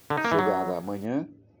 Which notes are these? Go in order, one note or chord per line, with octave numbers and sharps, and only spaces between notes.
D3
D#4
A#3
E3
F#3